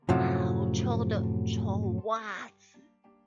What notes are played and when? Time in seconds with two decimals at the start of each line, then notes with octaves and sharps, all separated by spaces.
0.09 F#2 A2 C3 F3 F#3